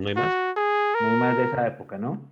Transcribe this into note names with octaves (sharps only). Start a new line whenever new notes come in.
F#4
G#4
A#4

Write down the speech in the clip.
no hay más. No hay más de esa época, ¿no?